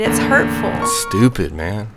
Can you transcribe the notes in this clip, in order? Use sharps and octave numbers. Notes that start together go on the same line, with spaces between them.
E2 A2 D3 A#3
A#4 C#6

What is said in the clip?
It's hurtful. Stupid, man.